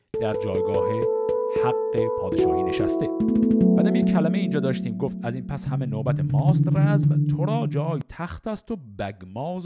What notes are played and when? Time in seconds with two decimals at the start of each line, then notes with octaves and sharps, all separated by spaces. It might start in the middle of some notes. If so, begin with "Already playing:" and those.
0.14 A4
0.34 B4
0.55 A4
0.74 B4
1.02 A4
1.29 B4
1.56 A4
1.98 B4
2.32 E4
2.39 F#4
2.79 E4
3.20 A3
3.28 B3
3.35 A3
3.43 B3
3.51 A3
3.61 F#3
4.02 F#3
5.66 C#3
6.07 D3
6.30 C#3
6.39 D3
6.49 E3
6.76 D3
7.03 D3